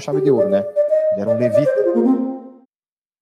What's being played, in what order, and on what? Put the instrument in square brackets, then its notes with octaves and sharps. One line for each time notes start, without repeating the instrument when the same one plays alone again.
[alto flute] G4
G#4
D5
D5
D5
D#5
D5
D#5
D5
C5
G#4
F4
A#3
C4